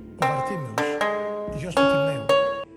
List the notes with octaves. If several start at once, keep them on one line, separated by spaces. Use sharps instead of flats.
C4
D3
G#3
C#4
C#5